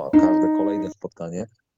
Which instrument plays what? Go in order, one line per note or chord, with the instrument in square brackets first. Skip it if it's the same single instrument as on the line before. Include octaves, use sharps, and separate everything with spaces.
[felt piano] D#4